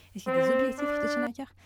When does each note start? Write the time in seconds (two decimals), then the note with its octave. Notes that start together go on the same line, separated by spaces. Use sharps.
0.27 C4
0.79 D4